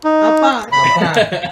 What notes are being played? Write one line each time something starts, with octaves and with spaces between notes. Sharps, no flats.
D#4
B5